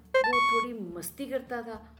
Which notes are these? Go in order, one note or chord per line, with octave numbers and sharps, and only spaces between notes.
C5
A5
C#6